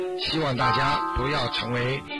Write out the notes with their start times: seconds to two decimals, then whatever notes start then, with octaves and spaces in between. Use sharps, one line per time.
0.61 G5 A5 C6 D#6 E6 G6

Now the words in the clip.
希望大家不要成为